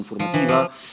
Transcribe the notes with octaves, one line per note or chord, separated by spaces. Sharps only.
F3
E3
F3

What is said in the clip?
informativa,